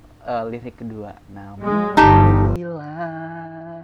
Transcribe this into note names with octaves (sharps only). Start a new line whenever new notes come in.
G#3
G1 D#4 G4 A5